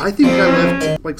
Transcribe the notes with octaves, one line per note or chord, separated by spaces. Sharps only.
F3 G3 C4
C#4
D#3